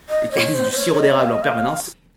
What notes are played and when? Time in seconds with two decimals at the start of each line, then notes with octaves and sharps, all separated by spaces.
0.09 D#5
0.32 C#5
0.54 C5
0.72 C5
0.76 C#5
0.93 C#5
0.99 D#5
1.10 C#5
1.21 F5
1.32 D#5
1.42 F5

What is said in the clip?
et qui disent du sirop d'érable en permanence.